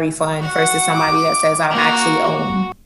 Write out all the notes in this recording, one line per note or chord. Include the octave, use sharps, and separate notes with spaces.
F#4 F#5
D6
A#3 F#4
F#4